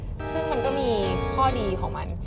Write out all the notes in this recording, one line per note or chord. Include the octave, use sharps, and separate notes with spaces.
D#4 G4 A#4 E5 G#5
G3 C4 G#4
F#2 B2 A3 C#4 C#5 D6
F2 C3 E3 F#3